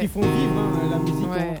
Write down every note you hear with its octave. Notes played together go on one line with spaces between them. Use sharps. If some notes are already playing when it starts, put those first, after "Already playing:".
C3 D#3 F#4